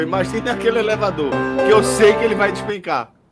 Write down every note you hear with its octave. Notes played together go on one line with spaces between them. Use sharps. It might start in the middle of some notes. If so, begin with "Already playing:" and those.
Already playing: C3
C2
G3
C2
C3 G4 C5
G4 C5
C2
D5
E5
G3 A4 D5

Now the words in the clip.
Imagina aquele elevador, que eu sei que ele vai despencar.